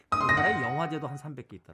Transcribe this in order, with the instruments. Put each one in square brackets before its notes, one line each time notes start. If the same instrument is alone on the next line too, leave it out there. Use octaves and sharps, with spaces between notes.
[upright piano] D#6
C6
A#6
F#5